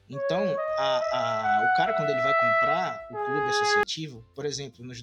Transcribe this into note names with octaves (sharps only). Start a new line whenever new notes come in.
C#5
D#5
E5
F#5
E5
G#4